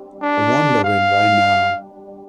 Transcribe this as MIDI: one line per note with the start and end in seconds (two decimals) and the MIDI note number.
0.22 0.82 62
0.84 1.78 77